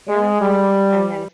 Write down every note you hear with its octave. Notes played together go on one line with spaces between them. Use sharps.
G#3
G3